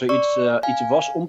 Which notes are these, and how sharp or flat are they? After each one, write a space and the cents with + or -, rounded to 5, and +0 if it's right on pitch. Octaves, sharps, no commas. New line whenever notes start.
D5 +0 C#6 +0 E6 +0
F5 +0 G#5 +0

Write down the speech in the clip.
er iets, uh, iets was om